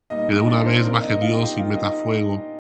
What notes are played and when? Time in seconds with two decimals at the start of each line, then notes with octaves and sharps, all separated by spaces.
0.10 A#2 G3 D#4 D#5
0.29 D#4 D#5
0.47 D4 D5
0.66 C4 C5
0.83 A#3 A#4
1.02 D#4 D#5
1.21 F4 F5
1.39 G4 G5
1.57 F4 F5
1.75 D#4 D#5